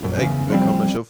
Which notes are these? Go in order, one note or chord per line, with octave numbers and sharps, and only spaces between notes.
A#1 F#2
E2 C#3
F3 G3 C4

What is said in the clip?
Jeg kan meg selv